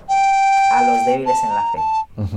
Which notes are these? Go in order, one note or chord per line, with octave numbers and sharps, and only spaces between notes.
G5
A5
A#5
A5